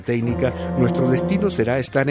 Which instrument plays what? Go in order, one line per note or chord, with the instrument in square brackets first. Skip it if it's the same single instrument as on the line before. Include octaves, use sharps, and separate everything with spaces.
[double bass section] E2 F3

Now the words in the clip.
técnica, nuestro destino será estar